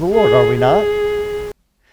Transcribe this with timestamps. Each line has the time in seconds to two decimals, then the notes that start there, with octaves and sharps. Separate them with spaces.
0.13 G#4
0.57 G#4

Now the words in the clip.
the Lord, are we not?